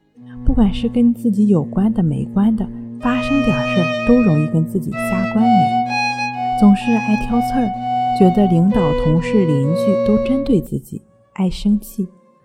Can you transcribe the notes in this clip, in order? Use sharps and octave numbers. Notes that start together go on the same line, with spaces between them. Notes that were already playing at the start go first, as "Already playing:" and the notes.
B2
A#2
A#2
B2 D#5
A#2
A#2 E5
F#5
B2 G#5
F#5
B2 G#5
F#5
B2 F#5
B2 B4
B4
A#2 C#5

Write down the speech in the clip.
不管是跟自己有关的、没关的，发生点事儿都容易跟自己瞎关联，总是爱挑刺儿，觉得领导、同事、邻居都针对自己，爱生气。